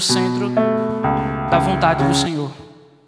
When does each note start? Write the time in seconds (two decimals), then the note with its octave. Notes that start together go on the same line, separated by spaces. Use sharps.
0.09 B2
0.57 A3
1.04 C#2
1.52 C#2
1.99 C#3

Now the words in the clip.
centro da vontade do Senhor.